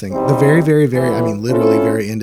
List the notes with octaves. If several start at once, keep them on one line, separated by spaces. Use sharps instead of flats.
E2 C3 G3 C4 D#4 C5
E2 A2 C3 E3
C4 C#4 E4 F4 A4 C5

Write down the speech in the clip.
thing. The very, very, very I mean literally very end